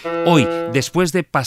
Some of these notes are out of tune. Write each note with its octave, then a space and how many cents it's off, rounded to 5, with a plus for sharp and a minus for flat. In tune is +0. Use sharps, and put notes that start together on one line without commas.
E3 +35